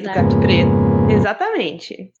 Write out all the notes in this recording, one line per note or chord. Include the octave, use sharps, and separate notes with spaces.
F2 G#2 C#3 G#3 A#3 B3